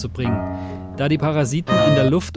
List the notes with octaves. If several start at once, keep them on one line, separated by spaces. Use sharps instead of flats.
F#2 D#5
A2 C3 D#5